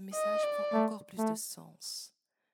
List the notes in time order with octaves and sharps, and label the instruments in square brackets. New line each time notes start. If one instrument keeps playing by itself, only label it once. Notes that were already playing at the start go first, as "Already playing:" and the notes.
[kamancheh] D#5
D5
[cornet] A3
A3